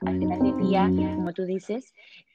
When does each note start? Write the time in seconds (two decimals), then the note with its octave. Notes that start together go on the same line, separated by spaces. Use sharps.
0.02 F#2
0.22 D#4
0.41 C4
0.60 F#3
0.78 F#2
0.98 D#4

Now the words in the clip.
Al final del día, como tú dices,